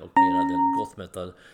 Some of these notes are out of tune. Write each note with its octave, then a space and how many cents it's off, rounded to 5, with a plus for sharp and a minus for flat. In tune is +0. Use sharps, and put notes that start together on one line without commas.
C#4 +0 A#5 -10